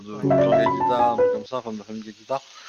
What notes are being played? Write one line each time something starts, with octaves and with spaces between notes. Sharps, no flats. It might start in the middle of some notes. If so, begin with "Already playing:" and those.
C#3 F#3
E5
D5
E5
B5
A5
G#5
B4